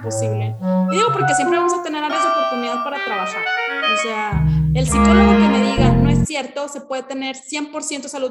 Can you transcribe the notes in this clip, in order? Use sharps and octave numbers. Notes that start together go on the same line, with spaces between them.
A2
F#3
E6
C#3
F#5
F4
E5 G5 D6 F6
G4
D#5
A4
F#5
A#4
C#4
D#5
C#6
C2 D#3
C#2 G#3 A#3 F4 D6
G3
F1 F3 A#3